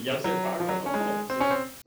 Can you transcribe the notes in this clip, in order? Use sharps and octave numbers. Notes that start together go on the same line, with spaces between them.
F#3
F3
F#3
C#4
G#3
C4
C#4
C4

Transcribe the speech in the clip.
y ya te pago, ¿no? Sí.